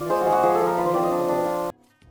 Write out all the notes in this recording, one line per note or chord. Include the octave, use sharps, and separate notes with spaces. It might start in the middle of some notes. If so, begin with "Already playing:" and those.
Already playing: F4 D5
G#3 C5
F#4
G#3
F#4
F3 G#4
A4
F3
A#4
F4 B4
C5
C4 D5
D#5
D4
D4
F4